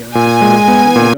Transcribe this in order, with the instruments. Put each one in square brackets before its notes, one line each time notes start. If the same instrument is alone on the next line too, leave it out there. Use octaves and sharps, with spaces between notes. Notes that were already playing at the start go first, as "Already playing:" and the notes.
[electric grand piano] A#2 [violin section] G#5
[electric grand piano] G#3
B3
A#2